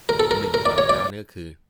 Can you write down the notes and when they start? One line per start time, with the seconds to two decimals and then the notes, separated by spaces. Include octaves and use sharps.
0.09 A#4
0.20 A4
0.31 A#4
0.54 A#4
0.66 D5
0.78 C#5
0.89 D5